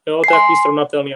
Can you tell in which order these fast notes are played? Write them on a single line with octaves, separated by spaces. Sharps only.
C7 G#5 C6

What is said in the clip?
Jo, to je takový srovnatelný.